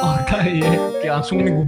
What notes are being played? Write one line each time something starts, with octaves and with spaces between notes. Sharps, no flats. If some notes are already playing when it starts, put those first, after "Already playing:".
Already playing: C4
G3 A#3 D4 G4
G3 C4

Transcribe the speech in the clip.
kota iya. Kayak langsung nih gue